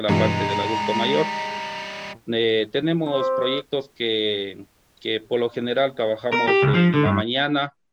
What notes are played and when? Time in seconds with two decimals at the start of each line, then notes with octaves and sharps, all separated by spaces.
0.09 G2 B2 E3 G3 G#3 D#4 A#5
3.06 C4
3.20 G4
3.42 D#5
6.33 A#4
6.48 G4
6.62 C#2
6.75 F3
6.94 D3
7.05 G2